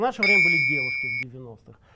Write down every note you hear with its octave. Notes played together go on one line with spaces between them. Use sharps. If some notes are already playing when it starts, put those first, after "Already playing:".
C#7 D7